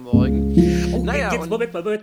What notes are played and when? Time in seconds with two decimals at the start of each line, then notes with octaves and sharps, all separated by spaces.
0.13 C#2
0.57 F3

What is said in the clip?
Morgen. Oh, naja, jetzt, Moment mal, Moment